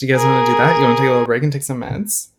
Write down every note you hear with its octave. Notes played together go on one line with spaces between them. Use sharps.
G#4 A#4